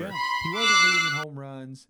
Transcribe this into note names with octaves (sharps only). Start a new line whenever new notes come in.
B5 C6
D6 E6 F#6 C7